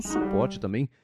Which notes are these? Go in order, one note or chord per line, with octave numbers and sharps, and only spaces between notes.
G#3
D#4
F#4
G3